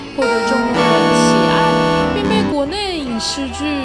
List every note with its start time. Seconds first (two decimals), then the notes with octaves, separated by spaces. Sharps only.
0.22 A#4 E5 G5 A#5
0.44 G#3 A#3
0.74 E3 D4 C#6
1.96 C4
2.25 G2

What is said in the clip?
获得众多人的喜爱，并被国内影视剧、